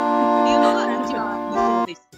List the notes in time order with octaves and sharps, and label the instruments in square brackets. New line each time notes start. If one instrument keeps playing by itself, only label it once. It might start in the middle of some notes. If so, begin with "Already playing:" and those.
Already playing: [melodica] A#3 D4 F4
G#4
G4
A#3 F4 G4